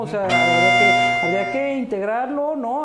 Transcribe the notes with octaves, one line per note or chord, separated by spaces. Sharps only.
B2 F5